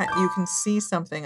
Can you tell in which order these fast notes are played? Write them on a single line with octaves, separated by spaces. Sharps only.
A5 G6 D6 B5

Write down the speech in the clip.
you can see something